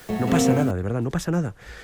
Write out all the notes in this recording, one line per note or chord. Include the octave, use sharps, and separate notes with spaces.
F#3 A3
C3
A#3
C3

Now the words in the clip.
No pasa nada, de verdad, no pasa nada.